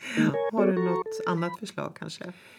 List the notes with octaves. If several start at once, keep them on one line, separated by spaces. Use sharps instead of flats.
D#3 G#3 A#3 D#4
A#4 C#5 G#5
B3 F#4 G#4 A4 C#5 D5
F#4 A4 A#5 C#6
A4
B5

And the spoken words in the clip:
Har du något annat förslag kanske?